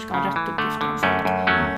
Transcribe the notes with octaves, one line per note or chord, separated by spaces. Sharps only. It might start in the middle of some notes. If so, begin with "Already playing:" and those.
Already playing: A3
C#3
E3
D3 A3
D3
F#2 A3 C#4
F#2
F#3 A3 C#4